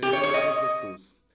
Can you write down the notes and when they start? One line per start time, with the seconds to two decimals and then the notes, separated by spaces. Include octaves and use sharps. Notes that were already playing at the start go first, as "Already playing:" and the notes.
0.03 G4
0.13 C#5
0.24 C#5
0.34 D#5